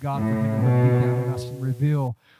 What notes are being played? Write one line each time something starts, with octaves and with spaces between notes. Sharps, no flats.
A2
B2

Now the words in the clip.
God for him to look deep down in us and reveal